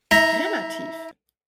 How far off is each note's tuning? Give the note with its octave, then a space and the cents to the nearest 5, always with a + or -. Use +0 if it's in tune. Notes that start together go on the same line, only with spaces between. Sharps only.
E4 -45 E5 +0 A#5 +0